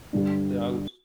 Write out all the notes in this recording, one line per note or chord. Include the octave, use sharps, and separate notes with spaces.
G2 D3 G3